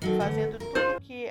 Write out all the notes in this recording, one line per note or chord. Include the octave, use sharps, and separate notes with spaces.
D#3 F#3 A4
D3 E3 A3
A#4
F4 G#4 C5